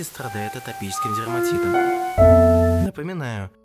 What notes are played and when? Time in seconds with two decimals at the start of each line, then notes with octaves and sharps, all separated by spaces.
0.23 G5
0.95 D#6
1.26 F4
1.74 F#5
2.18 F2 B3 A4 E5